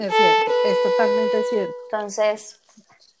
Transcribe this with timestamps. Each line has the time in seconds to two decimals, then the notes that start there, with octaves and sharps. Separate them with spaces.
0.10 A4
0.51 B4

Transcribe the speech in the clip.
Es cierto, es totalmente cierto. Entonces,